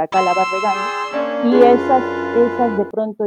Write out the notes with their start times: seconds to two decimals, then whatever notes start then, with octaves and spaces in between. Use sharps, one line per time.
0.13 C6 E6
0.73 G#4 D5 G5
1.13 A#3 C#4 D4 D5
1.52 F#2 C#4 F4 G#4 B4